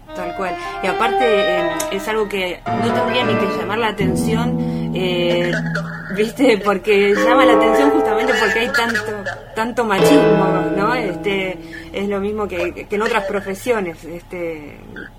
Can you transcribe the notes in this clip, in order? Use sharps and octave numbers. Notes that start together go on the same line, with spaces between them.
D#4
F5
F4
G4
G4
G4
D#5
D#5
E4
D#4
A1 A#2 A4 F5
F#4 B4 E5
G6 B6 D#7 E7
A#2 G#3 A3 D4
E2 E3 A#3
D#4 G#4 C5 C#6 D7
G#4 A4 E5 G5 G#5 A#5
G#6 A6
E3 D#4 A4